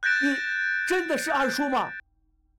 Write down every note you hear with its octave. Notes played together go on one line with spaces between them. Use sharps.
F#6 G6 A6 A#6 D7 E7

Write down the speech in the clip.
你真的是二叔吗？